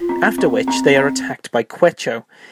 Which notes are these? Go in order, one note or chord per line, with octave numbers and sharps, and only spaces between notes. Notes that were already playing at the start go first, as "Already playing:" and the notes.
Already playing: F4
C4
C4
C4
C4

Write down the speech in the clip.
after which they are attacked by Quecho.